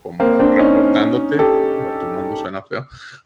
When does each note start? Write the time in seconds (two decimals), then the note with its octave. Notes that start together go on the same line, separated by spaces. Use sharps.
0.20 A#3 C4
0.39 C4 D4
0.59 C#4 D#4
1.39 G4 A4